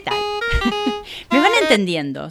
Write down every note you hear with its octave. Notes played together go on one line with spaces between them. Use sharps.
G#4
A#4
G4
G#4
F4
C#4
D#4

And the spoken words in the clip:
tal? Me van entendiendo,